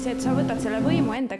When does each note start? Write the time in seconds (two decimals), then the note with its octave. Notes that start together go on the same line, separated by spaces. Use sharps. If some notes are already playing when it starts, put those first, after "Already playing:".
Already playing: C4
0.23 C3 F3 G#3
0.80 C3 F3 G#3 C#4